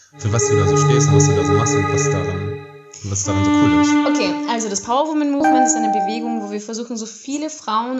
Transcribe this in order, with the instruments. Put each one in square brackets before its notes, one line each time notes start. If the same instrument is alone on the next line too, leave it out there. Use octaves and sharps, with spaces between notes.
[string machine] D3 G#4 D#6 B6
[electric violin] D4
[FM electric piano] D#4 G5